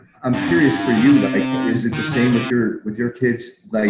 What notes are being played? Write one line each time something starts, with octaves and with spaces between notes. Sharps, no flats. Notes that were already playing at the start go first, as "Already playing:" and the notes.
G2
F2
G2
D#3
C#3
C3
D#3
C#3
C3